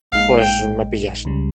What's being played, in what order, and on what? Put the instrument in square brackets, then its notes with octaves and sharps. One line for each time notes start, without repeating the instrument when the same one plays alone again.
[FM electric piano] A#1 A#2 G#3 D#4 [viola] F5
[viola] G5
[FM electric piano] C#2 C#3 G3